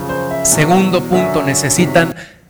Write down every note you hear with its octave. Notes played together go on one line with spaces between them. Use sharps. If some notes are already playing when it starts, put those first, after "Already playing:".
Already playing: F#2 C#3 F3
C5
E5
E2 B2 F#3
F#2 D3 F#3 E5
E2 C3 D#3 F#3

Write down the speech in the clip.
Segundo punto, necesitan